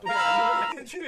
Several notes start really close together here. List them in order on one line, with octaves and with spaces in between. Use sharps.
A#5 F5 F6 B5 E6